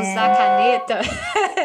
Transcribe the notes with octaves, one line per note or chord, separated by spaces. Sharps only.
C5 F#5 C#6